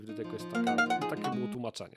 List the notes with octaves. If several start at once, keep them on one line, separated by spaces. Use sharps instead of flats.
D#4
F3
F3
A#3 F5
F#5
D#4
F5
F3 F#5
D#4 G#4
G#3
F#4
G#3